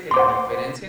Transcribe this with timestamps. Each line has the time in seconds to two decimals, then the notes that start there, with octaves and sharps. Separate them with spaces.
0.11 C6
0.14 D6
0.17 C5
0.19 F#5